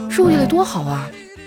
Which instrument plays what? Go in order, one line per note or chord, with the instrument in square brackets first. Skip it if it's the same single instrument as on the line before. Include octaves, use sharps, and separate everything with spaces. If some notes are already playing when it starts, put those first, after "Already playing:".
Already playing: [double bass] A3
[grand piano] G1 G2 D3 G3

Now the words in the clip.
瘦下来多好啊！”